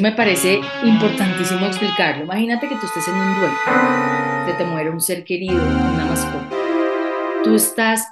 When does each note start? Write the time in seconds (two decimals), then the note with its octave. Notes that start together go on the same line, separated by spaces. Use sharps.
0.21 C#3
0.63 C#4
0.86 E3
1.01 C4
1.21 F#3
1.77 G#4
2.59 A4 B4 D#6
3.67 C#3 B3 C4 D4 A#4
5.47 D#2 C4 C5 F#5 G5 F6
6.50 E4 F4 G4 C5 D#5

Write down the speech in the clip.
me parece importantísimo explicarlo. Imagínate que tú estés en un duelo se te muere un ser querido, una mascota. Tú estás